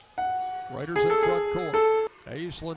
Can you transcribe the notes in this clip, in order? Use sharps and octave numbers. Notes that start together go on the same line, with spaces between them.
F#5
G#4
A4
G#4
A4